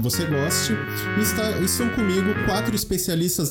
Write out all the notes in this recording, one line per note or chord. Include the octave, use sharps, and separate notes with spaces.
F#2 A#4
F#2 G#4
C#3 F#4
G#2
G#2
F#3
F2
F2
F2
F#2 F#4
F#2 F4
F#2 F#4
A#2 G#4
A#2 A#4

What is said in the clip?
você goste. Está, estão comigo quatro especialistas